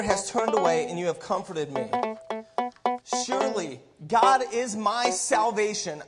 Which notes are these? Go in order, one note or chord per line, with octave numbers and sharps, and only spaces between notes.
G3
A3
D4
C#4
B3
A3
B3
A3
A3
B3
B3
B3
G3
A3
G3
F#3
E3